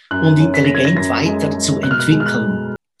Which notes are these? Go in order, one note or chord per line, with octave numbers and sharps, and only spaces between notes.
F#2 F#6
C#4
B6
C#4 A#6
G#6
A#6
F#2 A#6
G#3
G#3
B2 F#6
F6
F#6
G#3
F6
F#6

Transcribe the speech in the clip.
und intelligent weiterzuentwickeln.